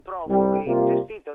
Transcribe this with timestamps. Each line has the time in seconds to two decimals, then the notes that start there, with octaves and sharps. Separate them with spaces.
0.27 C2 C3 G3
0.66 C3 G3 A#3 F4